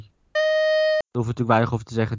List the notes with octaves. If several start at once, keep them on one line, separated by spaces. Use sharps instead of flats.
D#5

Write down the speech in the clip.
Daar hoeven we natuurlijk weinig over te zeggen.